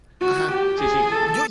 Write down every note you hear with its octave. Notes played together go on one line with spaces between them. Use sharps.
F#4
G4
G#4
A4